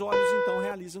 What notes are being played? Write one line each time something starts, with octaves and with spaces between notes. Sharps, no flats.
B4